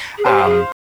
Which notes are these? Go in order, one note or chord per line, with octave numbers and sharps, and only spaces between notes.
G#4
G4 C5
F5
G#4
F5